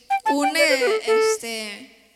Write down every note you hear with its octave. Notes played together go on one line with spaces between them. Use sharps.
G5
A5
G5
D5
C5
B4
G4
A4
A4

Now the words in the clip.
un, eh, este,